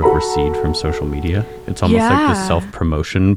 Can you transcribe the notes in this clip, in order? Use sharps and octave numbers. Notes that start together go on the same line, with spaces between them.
F#4 A4 A#5 B5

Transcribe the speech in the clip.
of recede from social media. It's almost like the self-promotion